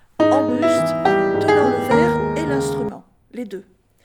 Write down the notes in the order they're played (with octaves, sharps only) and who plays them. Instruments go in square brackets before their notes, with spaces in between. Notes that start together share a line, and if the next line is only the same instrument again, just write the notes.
[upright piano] G#2 [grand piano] D#4
[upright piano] B3
[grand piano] E4
[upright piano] E3
[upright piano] G3 [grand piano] G4
[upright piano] G#2
[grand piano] G#4
[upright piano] B3
[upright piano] D#2 [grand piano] A#4
[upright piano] G#3
C#3